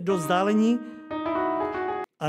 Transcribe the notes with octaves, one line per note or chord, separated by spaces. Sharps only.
D#4
D#4
E4
F#4
G#4
F#4
G#4